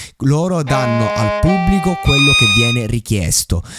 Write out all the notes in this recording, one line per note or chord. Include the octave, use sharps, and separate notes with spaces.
G#3
G4
D#6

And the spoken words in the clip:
Loro danno al pubblico quello che viene richiesto,